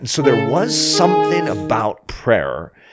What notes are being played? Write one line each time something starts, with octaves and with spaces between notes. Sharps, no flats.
C#3 A4
D#3
G#4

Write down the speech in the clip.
And so there was something about prayer